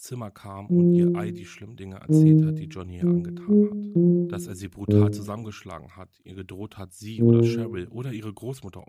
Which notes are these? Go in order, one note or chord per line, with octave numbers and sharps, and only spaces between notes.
F3
D#3
F3
G#3
F3
G#2
A#2